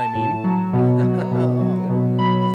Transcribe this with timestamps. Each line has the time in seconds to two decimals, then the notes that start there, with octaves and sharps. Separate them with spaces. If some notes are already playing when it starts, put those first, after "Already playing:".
Already playing: A5
0.15 A2
0.44 F#3
0.73 B2
1.02 F#3
1.31 B2
1.60 F#3
1.89 B2
2.19 F#3 B5